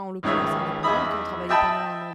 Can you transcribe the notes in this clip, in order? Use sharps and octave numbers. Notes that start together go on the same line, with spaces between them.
G#1 C#2 D#3 C#4 G#4 E5
E2 D#5 E5 B5 D#6
D#5 E5 G5 A5 B5